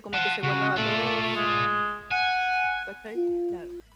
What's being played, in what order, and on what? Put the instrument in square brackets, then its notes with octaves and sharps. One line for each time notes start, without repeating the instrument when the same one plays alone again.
[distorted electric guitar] F5 A5 [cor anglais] F#5
[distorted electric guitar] C#3 [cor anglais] F#4
[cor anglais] A3 [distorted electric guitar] F4 D5
[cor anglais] G#3
[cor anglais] F#5 [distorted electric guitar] G#5
[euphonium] F4